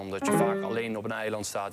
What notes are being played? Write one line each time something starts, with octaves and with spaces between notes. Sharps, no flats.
C#4
G#3
E3
G3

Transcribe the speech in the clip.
Omdat je vaak alleen op een eiland staat.